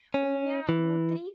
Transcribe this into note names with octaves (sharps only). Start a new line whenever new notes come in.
C#4
E3